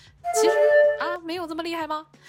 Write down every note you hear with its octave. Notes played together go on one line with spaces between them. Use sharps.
F5
A4
D5